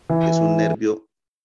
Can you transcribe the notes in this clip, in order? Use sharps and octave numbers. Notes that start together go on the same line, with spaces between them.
E3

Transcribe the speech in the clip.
que es un nervio